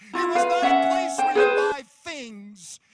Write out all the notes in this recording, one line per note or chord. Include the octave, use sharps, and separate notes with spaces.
E4 F4
B4 F5
C#4 E5 F#5
C5 G5
G#4 B4 C5